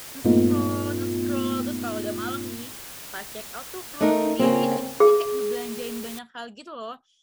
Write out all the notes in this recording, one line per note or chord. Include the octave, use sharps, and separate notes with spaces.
G2 A#2 A3 B3 D#4 F4
A3 D#4 A#4
C#3 A#3 C4
G#4